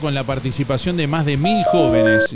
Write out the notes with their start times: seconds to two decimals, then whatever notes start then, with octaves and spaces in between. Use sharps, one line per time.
1.44 F5
1.66 D#5
1.79 E4
1.94 C#5
2.06 G6